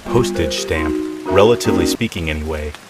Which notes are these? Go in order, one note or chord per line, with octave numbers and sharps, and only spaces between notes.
G3 B3 F4
A#4 C5
G4
D#4 F#4
D4 F#4 A#4 E5 G#5
F#3 A#3 C#4 D#4 F#4 A#4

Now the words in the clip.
postage stamp, relatively speaking anyway,